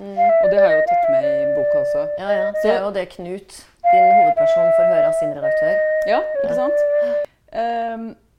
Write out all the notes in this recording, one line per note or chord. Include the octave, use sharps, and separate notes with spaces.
F5
E5
D5
D5
D#5
F5
E5
D5
D#5
D#5
F5
E5
D#5
C#5
D5